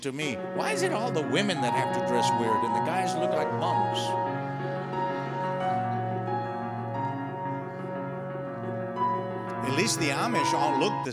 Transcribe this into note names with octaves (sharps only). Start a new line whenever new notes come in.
F#3
F#3
F#3
C#3
F#3
C#3
C#3
C#3
B2 G#5
A#5
F#3
G#5
F#3
B2
G#5
B2 A#5
F#3 B5
F#3
G#5
B2
F#3 F#5
F#3
D#5
F#3
A#4
A#2
A#2 G#5
A#5
F#3 G#5
F#3
F#3
C#3
C#3
F#3
F#3
F#3 A#5
C#3
F#3
F#3
A#2 F#5
A#2
F#3
F#3
F#3 G#5
A#2
A#2
F#3
C#3 A#5
C#3
F#3
C#3
F#3
F#3
C#3
F#3
F#3
A#2
F#3
A#2
F#3 B5
F#3
F#3
A#2
C#3
E3
C#3
E3
E3 B5
A#5
E3
G#5
C#3 A#5
C#3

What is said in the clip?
to me why is it all the women that have to dress weird and the guys look like bums? At least the amish all look the